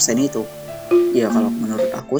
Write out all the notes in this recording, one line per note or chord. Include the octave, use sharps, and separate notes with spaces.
F4
A#3
C5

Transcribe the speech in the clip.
itu. Ya kalau menurut aku